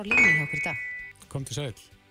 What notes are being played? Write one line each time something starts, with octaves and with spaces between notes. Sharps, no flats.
D#7
C#7
B6